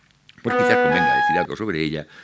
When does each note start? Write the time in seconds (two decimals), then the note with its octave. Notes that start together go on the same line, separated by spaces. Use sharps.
0.49 B3
0.90 G#5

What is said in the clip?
pues quizás convenga decir algo sobre ella